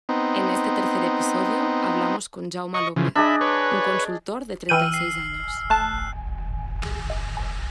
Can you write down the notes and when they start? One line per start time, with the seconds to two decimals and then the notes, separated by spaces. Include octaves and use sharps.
0.09 B3 C4 D#4
2.74 D#5 C#6
2.96 C#3 E3 F3
3.16 D4 G#4 D#5 E5 B5
3.41 B4 C#5
4.69 E3 G5 E6 F6 D#7 F#7
4.94 C7
5.70 A3 A5 F#6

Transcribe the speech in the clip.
En este tercer episodio hablamos con Jaume López, un consultor de 36 años.